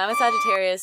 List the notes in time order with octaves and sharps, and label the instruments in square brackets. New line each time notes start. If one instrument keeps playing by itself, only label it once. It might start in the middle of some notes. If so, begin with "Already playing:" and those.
[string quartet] D6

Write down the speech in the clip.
I'm a Sagittarius,